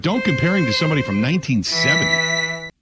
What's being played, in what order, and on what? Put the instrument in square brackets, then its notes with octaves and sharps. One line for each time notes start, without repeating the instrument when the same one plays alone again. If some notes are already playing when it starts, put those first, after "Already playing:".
[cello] C5
[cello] E3 [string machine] B6